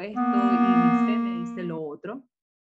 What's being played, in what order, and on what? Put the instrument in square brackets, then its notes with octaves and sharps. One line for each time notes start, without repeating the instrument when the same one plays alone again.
[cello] A#3 [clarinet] B3